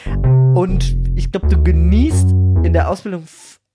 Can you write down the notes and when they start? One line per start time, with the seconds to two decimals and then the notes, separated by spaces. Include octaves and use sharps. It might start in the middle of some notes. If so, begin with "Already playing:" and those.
0.06 G1
0.24 C3
0.69 F1
1.43 D2
2.10 F#2
2.56 E2